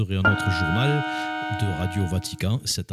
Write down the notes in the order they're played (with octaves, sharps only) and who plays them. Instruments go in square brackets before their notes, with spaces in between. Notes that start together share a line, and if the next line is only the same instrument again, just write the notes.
[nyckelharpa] D#4 F#5 [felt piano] F6